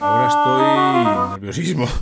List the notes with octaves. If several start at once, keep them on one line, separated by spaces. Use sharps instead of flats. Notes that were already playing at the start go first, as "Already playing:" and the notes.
Already playing: D4
D#4
F#4
F4
D#4
B3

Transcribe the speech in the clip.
Ahora estoy nerviosísimo,